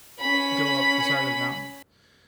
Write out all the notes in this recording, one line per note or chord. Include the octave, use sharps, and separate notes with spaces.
C#4 B5